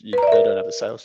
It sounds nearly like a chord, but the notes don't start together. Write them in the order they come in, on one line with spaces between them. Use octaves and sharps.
B4 A#5 D5 E5 A#4